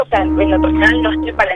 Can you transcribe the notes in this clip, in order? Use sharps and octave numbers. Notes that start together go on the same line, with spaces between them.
D2 D#4